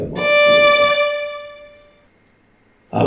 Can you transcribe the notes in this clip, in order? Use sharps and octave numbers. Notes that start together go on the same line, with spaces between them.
D5